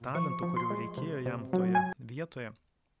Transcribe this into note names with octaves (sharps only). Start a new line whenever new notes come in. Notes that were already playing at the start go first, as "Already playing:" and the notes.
Already playing: A#2
F3 C#6
F3
C6
G#3
C3
C3
F#3
G#5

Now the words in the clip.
talentų, kurių reikėjo jam toje vietoje.